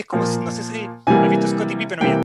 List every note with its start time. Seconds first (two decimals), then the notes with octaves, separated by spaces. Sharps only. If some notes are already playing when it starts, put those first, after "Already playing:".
0.13 A#2 F3 A#3
1.07 C3 E3 G3 A#3 G#5
2.00 C3 E3 G3 A#3 G5